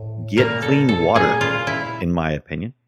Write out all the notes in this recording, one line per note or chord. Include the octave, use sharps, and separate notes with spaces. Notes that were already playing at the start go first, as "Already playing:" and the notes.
Already playing: A2
A#2 G3 A#3 A#4
A4
A4
A#2 G3 A#3 G#4
F4
E4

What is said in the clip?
get clean water, in my opinion.